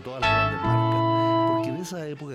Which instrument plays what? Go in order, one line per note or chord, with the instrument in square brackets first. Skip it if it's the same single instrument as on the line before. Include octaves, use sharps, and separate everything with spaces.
[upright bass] G#1 D#3 [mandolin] C#4 A4 A5 [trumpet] E5
[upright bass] A#2 C#3 [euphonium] E4 [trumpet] B5